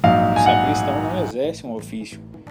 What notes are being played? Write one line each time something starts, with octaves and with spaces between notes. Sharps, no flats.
A#1 G#2 F#3 F5
G#5
F#5